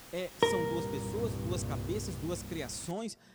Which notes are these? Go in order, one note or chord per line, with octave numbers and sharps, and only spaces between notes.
C2 G2 A#2 A#4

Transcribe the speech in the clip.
É, são duas pessoas, duas cabeças, duas criações.